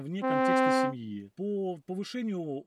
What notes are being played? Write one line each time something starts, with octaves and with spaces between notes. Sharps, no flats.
C4